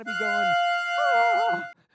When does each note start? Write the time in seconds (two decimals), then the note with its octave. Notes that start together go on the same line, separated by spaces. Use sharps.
0.07 F5 F#6